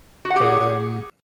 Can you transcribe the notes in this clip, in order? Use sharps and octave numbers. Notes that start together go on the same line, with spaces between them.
F#4
F#5
G4
G#4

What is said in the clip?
eh,